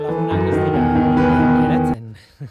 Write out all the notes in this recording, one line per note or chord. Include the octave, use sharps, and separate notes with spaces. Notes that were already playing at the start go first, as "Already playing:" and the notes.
Already playing: A4
E3
F#2
D#3
E2
D#3
E2 B4
D#3
E2